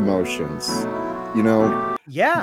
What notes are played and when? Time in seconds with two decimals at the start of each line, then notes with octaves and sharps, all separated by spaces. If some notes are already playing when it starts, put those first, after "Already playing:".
Already playing: B2 F#3 A3
0.21 B3
0.68 B2 F#3 A3 E4
0.80 D#4
0.91 E4
1.07 F4
1.14 F#4
1.36 F4
1.48 F#4
1.59 B2 F#3 A3 G4